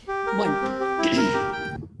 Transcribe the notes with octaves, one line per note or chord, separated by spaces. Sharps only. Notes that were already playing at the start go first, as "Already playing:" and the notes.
G4
A#4
G4
C4
G4
E4
A#4
G4
G5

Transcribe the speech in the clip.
bueno,